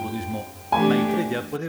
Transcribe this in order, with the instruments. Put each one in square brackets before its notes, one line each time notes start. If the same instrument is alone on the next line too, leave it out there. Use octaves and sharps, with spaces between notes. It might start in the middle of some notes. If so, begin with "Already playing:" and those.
Already playing: [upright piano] G5
[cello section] E3 A3 D4 G4 [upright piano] G#5